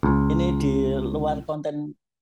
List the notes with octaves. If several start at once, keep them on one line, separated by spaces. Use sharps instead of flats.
C#2